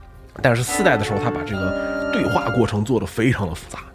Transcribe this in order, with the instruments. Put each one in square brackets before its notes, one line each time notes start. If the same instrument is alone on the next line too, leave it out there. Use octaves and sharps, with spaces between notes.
[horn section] B3 C#4 A4 [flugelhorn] D4 [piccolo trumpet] B4
[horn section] D3 F#4 [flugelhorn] A4 [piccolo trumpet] F5
[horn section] G3 C#4 D4 [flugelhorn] D#5 [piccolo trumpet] F6
[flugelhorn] F5